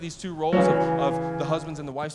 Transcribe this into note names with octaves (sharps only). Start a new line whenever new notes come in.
F#3
C#3 E3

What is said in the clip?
these two roles of, of the husbands and the wives